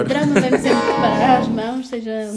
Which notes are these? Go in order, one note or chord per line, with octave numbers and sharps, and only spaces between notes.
D#1
G#2 C#4 A#4
D1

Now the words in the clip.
Esse drama vem sempre parar às mãos, seja Sim.